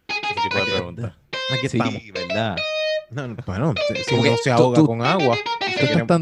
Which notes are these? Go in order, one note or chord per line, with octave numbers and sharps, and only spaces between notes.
G#4
G#4
A#4
B4
C5
C5
E5
D#5
D#5
D5
C5
A#4
F#4
G4
G#4
A#4
G4
F#4
D4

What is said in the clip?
Ese tipo Aquí- de preguntas. Aquí estamos. Sí, verdad. No, no, bueno, te- si Como uno se ahoga tú- con agua y se quiere, tan